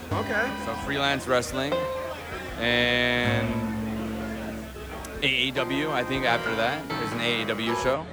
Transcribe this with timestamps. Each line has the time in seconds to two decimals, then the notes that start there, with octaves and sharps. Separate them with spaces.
0.11 G2 G#3 C#4 B4 G5 B5
1.72 C5
3.23 A2 C#4 C#5
5.55 D3 F3 D#4 C5 G5
6.26 B2 E3 A#3
6.46 C#3 F6
6.90 B1 D#3 A4 G5 B5
7.11 A#2 G#3
7.66 F#3 A#3 B4 G#5 A5 D6 E6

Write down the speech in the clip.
Okay. So freelance wrestling and AAW. I think after that there's an AAW show.